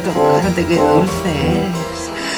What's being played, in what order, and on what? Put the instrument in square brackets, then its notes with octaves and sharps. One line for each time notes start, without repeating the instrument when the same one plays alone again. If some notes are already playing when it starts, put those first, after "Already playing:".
[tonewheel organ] D3 G3 C4 F4 A4
D3 G3 C4 F4 A4
F2 E3 B3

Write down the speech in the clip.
tocarte, qué dulce eres.